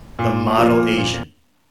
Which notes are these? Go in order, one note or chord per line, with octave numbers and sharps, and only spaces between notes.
A#2
F3 A#3 F4
A#2